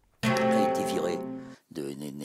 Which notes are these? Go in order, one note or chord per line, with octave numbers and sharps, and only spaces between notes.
C3 F#3 A3